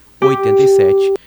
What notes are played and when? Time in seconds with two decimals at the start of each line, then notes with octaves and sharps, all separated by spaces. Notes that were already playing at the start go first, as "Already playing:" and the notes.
0.22 G4